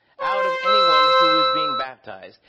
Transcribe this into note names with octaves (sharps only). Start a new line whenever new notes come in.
C5
E6